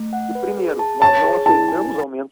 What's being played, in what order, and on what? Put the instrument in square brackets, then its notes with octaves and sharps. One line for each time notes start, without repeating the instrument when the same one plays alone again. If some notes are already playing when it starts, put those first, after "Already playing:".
Already playing: [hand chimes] A3
F#5
B4
G#4
A5
[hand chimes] C#5 [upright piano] A5
[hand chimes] G#4
[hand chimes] E4 [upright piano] A5
[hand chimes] G#5